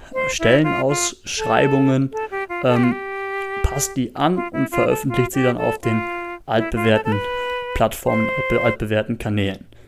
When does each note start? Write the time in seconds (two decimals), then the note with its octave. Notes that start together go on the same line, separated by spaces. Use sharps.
0.13 C5
0.39 E4
0.64 F4
0.89 F4
1.37 A4
2.12 A4
2.31 G4
2.49 F4
2.67 A4
2.76 G4
2.84 F4
2.91 G4
4.35 F4
4.53 E4
4.71 F4
4.90 A4
5.09 F4
5.33 G4
5.58 A4
5.83 F4
6.56 E4
6.76 F4
6.93 A4
7.04 A4
7.12 B4
8.05 C5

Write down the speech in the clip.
äh, Stellenausschreibungen, ähm, passt die an und veröffentlicht sie dann auf den altbewährten Plattformen, altbe altbewährten Kanälen.